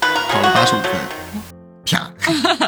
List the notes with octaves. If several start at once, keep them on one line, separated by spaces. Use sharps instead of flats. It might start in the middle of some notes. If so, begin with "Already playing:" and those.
D#3 B4
A#4
F#3 A3 G#4
F#4
D#3 C5
F#3 A3
D#3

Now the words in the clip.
考了八十五分，啪！